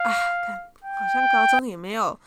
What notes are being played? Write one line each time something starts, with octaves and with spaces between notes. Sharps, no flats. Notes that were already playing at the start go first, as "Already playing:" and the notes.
Already playing: F5
G5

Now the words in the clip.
啊，看好像高中也没有。